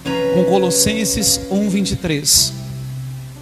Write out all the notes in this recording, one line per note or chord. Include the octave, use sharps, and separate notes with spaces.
C#3 C#4 B4 A#5